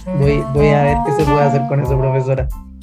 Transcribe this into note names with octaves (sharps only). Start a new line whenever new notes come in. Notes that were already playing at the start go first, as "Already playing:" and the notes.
F#3
A3
G#3
A#3
G#4
D4
A#3
B2
C3